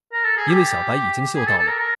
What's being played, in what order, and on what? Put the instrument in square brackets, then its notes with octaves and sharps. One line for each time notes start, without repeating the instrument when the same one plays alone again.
[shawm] A#4
A4
G#4
G4
G#4
A4
A4
A#4
A#4